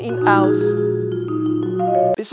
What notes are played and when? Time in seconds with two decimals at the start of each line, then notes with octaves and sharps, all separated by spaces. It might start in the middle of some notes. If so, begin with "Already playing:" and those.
Already playing: A#2
0.09 F#4
0.21 D#4
0.26 F3 G#3 F4
0.44 G#4
0.60 A#2 G#4
0.77 F#4
0.95 F#3
1.12 F4
1.28 A#2 D#4
1.46 F4
1.63 F#3 F#4
1.80 F5
1.87 D#5
1.95 C#5
1.98 B2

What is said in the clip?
ihn aus, bis